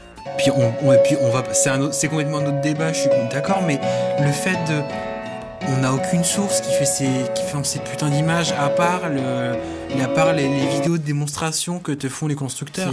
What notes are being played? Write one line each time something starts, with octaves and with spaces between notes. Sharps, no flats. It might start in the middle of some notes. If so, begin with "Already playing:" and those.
A5
C#3 C#5 F#5
C#5 F#5
F#3 C#4 E5 A5
C#5 F#5
C#3 A4 C#5
F#3 C#4
C#3
F#3 C#4
C#3
F#3 C#4
B2 B4 E5
F#3 A3
B2 C#5 F#5
F#3 A3
B2 E5 A5
F#3 A3
B2
F#3 A3
E2 C#5 F#5
C#5
B2 F#3 A3 B4 E5
C#5 F#5
E2
B2 F#3 A3
E2
B2 F#3 A3
A5
E2 C#5 F#5
B4 E5
B2 F#3 A3 C#5 F#5
E4 A4
E2 F#4
C#3 E3 C#4
E2
C#3 E3 C#4
E2 F#4
F#4 B4
C#3 E3 C#4 E4 A4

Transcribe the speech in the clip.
Puis on, on- et puis on va, c'est un autre, c'est complètement un autre débat. Je suis d'accord, mais le fait de, on n'a aucune source qui fait ces, qui fait ces putains d'images à part le, les- à part les, les vidéos de démonstration que te font les constructeurs.